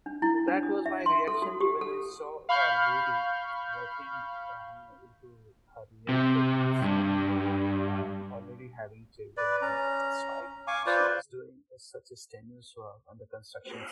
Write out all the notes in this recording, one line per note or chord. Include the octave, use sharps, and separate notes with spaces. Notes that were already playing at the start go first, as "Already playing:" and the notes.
D4
E4
D4
D#6
E5
C6
A4
F#4
G4
A4
F5 B5 C#6 F6 G6
C3
G2
B4 D5
C#4 A#5
F5 G#5 C#6 D6
F4 B4 C5 D5